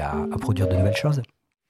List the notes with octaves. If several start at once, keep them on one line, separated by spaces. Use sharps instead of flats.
A3 G4
C4
A#4 C#5 D#5
D3 D#5 E5
C#5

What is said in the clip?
à produire de nouvelles choses